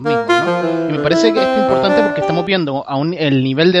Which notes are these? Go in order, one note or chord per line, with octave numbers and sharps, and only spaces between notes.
A#3
F4
F3
E3
D3
E4
C4
C3
D4
G4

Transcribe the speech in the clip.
mismos, ¿no? Y me parece que esto es importante porque estamos viendo a un, el nivel de